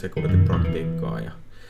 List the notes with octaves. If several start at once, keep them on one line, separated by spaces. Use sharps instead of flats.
D#3
F#2
A#2
E2
E3